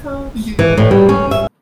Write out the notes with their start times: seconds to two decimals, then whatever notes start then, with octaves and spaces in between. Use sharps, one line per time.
0.59 E3
0.77 A2
0.91 G3
1.09 C#4
1.31 E5